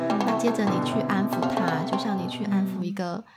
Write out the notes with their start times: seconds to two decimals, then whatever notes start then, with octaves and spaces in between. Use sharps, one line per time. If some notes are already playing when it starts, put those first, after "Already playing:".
Already playing: C3 E3
0.10 G3
0.20 B3
0.28 A3
0.47 A3
0.67 B2 D3 G3
0.91 C3
1.18 B2
1.33 G3
1.42 C3 F3
1.57 A3
1.68 B3
1.93 C4
2.18 B2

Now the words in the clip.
那接着你去安抚他，就像你去安抚一个